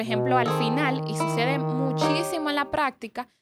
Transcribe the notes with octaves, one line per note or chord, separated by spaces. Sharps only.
B2
D#3 C4 G#4 A4
E4
D#4 G4 C#5